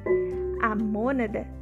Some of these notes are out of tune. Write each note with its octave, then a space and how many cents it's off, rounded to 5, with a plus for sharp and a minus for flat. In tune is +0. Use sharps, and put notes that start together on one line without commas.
F#4 -15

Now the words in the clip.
A mônada